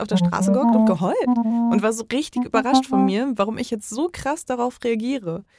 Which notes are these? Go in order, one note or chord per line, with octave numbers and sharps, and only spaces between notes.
F#3
F3
F#3
G3
A#3
A3
B3
A#3
A3
A#3
B3
C4
C4
C4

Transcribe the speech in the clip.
auf der Straße gehockt und geheult und war so richtig überrascht von mir, warum ich jetzt so krass darauf reagiere.